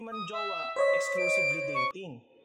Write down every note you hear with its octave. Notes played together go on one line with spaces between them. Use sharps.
D#6
E5
C5 C#5 D#5 B6
D7
C#6